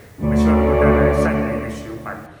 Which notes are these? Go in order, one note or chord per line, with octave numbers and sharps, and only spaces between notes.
D2 D3 A3 C#5 D5